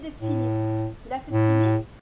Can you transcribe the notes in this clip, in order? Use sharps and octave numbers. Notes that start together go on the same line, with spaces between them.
A2
A2